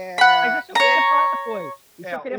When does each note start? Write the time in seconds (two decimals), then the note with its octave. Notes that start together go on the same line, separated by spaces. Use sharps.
0.18 F#5 B5
0.75 C#5 A#5